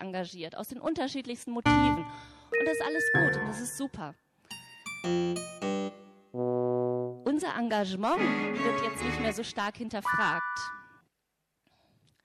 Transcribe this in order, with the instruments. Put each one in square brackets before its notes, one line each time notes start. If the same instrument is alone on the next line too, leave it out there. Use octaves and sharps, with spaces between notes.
[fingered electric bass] C#2 A#2 [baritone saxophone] D4
[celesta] A#4 A#6 D#7
[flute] A6
[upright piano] F#1 D2 G#6
[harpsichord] A#5
D6
F2
D#5
G2
[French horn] B2
[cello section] D#3 G#3 B3 C#4 D4 G#4
C#3 A3 C#4 C#5
D#2 D3 F#4 G#4
[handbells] B5 D6 F#6 A6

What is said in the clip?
engagiert, aus den unterschiedlichsten Motiven. Und das ist alles gut und das ist super. Unser Engagement wird jetzt nicht mehr so stark hinterfragt.